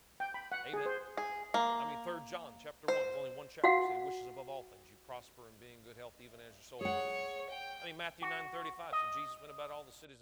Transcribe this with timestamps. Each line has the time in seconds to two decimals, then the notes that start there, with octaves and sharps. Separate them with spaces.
0.20 G5
0.34 B5
0.52 F#5
0.73 G#4
0.86 C5
1.17 G#4
1.54 A#3
2.88 C5
3.64 F#4 F5 F#5
6.81 G#4 C#5 F#5
7.50 G5
8.22 F#4
8.92 D#5